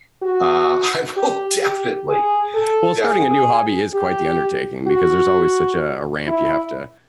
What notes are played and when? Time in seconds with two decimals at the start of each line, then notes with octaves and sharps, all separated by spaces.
0.22 F#4
1.17 G4
1.63 G4
2.09 G#4
2.55 A4
3.01 G#4
3.94 G4
4.88 F#4
6.27 E4